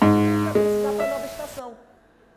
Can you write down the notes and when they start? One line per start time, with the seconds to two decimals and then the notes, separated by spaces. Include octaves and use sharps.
0.02 G#2
0.55 G#3
1.00 E5